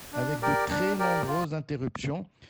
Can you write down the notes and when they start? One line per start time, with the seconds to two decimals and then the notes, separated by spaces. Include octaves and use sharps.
0.13 D4
0.42 G4 A#4 D5
0.70 D4
0.99 G4 A#4 D5
1.27 F4